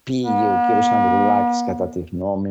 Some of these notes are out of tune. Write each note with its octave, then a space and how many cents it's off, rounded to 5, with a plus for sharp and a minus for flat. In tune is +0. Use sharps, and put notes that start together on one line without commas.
B3 -45